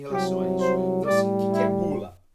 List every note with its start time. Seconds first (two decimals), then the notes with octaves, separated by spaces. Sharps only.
0.10 C2 C3 F#3 G4
0.58 C5
1.05 A2 G3 D5
1.52 E4